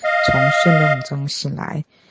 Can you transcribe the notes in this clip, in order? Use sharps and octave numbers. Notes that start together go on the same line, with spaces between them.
D#5 F5